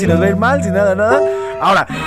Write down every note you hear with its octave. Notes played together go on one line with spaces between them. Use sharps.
F#2 F3 B4 E5
G4 E5 A#5 E6